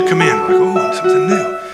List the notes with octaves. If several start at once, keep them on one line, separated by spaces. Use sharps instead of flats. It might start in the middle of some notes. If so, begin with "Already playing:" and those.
Already playing: F#4
A4
F#4
E5
F#4
E5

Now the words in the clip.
command. They're like, oh, something new.